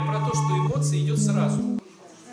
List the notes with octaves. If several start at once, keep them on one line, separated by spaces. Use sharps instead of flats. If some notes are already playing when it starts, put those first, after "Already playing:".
Already playing: D3 A5 C#6
D3
D3
G#3
B3